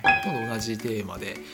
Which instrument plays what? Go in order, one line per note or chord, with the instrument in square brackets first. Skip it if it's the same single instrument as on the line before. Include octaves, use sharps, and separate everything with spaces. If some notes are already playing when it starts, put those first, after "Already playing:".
[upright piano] G5 G#6 D#7